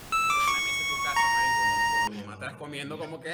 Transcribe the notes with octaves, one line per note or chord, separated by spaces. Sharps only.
E6
D6
C#6
A#5